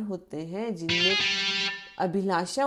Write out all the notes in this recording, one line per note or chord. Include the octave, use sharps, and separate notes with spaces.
G3
F4
G#4
G3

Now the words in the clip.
होते हैं, जिनमें अभिलाषा